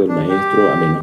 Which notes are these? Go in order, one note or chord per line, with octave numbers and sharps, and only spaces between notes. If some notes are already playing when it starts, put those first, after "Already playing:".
D4
G4